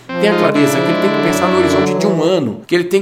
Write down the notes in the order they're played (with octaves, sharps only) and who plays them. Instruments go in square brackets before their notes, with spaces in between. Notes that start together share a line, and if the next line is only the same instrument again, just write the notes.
[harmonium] F3 [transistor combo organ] C4
[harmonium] G#3
[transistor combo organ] D#4 F4
[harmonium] C#3
[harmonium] C#3 [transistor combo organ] D4 E4
[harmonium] F3
G#3
D3
F#3
F#2
F#2
D3
F#3
E3